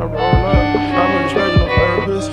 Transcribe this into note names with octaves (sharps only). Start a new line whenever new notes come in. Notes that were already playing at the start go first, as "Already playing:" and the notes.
A4 F#5
D4 F#5
C#4 F#4
D5
F#4 B4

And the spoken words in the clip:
I roll up? I'm in the splurging on purpose.